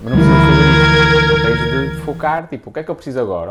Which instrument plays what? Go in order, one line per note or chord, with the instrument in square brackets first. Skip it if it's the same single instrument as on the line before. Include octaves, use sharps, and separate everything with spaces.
[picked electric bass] D2 G3 [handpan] E3 F3 E4 [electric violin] A#4 G#6